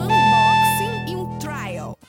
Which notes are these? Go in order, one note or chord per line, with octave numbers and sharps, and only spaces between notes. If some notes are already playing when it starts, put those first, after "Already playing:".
Already playing: E1 E2 B2
A5